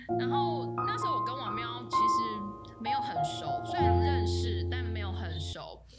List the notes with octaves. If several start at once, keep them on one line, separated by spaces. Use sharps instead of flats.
A#2 F3 F5
G#5
D#6
C6
D#6
C6
G#5
F5
F5
F5
F2 F3 G#5
G#5